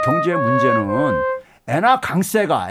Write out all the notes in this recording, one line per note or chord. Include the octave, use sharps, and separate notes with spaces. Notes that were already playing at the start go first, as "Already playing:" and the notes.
Already playing: D#5
C#5
C5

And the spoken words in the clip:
경제 문제는 엔화 강세가